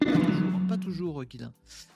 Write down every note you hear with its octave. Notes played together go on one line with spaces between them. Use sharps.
D4
B3
E3
G#3
F#3